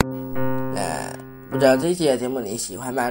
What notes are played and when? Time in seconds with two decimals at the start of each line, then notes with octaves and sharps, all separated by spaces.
0.01 C3
0.35 C3
1.52 C3